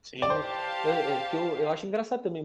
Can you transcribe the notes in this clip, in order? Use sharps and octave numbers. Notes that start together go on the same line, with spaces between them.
D5
G4 C5 F5 A5